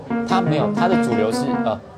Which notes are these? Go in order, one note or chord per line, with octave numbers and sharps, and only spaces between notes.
A#3
A#3
D#3
G#3
A#3
A#3
A#3
B3
B3
A#3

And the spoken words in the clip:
它没有，它的主流是呃，